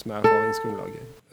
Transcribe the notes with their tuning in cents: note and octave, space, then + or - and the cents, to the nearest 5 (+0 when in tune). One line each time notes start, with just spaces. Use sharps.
A4 +20